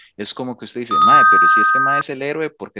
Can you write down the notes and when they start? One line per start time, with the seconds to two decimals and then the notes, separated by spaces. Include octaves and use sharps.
0.91 D#6
1.02 D#6
1.12 G6